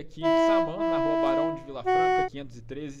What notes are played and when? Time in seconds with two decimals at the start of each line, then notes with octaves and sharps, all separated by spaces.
0.24 E4
0.78 E4
1.86 F#4